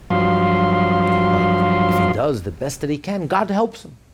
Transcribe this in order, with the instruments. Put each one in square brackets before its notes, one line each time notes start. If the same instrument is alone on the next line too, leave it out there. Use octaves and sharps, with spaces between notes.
[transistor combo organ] G2 F3 F#3 F5 C6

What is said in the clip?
But if he does the best that he can, God helps him.